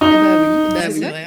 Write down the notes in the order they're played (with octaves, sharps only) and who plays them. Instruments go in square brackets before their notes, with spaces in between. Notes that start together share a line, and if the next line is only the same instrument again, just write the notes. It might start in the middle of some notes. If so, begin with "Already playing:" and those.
[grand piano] D#4